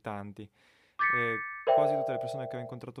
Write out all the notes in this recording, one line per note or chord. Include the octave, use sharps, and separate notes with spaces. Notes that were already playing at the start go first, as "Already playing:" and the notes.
D6 G6 A6 B6 C#7
A#4 C5 D5 E5 G5